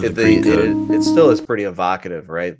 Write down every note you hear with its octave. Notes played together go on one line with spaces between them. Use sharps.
A2 G#3 C#4 E4
D#4
D#4
D#4
D#4
D#4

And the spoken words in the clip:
the- code. it, it still is pretty evocative, right?